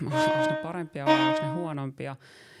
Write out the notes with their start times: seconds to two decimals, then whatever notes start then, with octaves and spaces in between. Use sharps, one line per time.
0.13 D#4
1.07 D#4